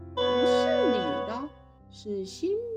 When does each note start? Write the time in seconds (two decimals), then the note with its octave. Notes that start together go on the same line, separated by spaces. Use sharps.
0.18 B3 B4 C#5